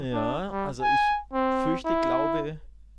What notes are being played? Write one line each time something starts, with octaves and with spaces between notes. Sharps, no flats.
D4
G3
G#5
C4
E4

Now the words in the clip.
Ja, also ich fürchte, glaube,